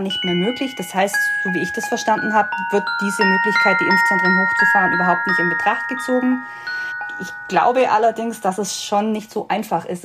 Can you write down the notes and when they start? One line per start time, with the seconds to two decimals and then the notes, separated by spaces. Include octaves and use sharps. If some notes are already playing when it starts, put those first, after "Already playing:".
Already playing: G#5
0.10 F#6 F#7
0.22 C#7
0.27 C7
0.44 G#5
0.79 G#5
1.13 G#5 G#6
1.48 G#5
1.83 G#5
2.18 F#6
2.52 A#5
2.87 F6
3.21 A#5 A#6
3.56 F6 C7
3.90 A#5 A#6
4.25 F6 A#6
4.59 A#5 G#6
4.93 F6
5.29 D#6 A#6
5.63 G#5
5.97 D#6
6.32 G#5
6.67 F#6
7.01 G#5